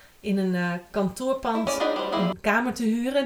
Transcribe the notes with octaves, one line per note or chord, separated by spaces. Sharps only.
E4 E5
C#4 G#4 D5
D4 D#4 F#4 G#4 B5
G3 C5
G3 A#3 E4 G#4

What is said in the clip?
in een uh, kantoorpand een kamer te huren.